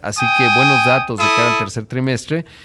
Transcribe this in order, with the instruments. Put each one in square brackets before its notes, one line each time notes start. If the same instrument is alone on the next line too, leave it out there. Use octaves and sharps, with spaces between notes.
[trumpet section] G5 G#5 D#6
E4 A4 D#6